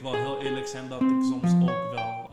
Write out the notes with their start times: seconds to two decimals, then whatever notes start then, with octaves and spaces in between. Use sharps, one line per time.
0.14 G#4
0.46 G#4
1.01 C4
1.44 F3
1.68 C#5
1.98 G5